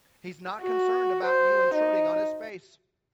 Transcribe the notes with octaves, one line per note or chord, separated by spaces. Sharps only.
F#4
C5
D#4